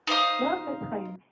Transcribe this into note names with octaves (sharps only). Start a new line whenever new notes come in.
D#4 C5 F5 D#6